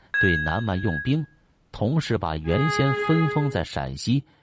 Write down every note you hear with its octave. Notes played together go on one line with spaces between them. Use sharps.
G#6
G#4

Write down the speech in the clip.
对南蛮用兵，同时把原先分封在陕西、